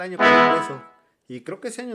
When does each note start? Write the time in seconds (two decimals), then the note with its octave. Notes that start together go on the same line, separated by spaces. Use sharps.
0.19 G#3 B3 E4